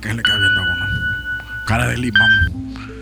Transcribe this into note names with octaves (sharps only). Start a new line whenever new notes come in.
F#6
G6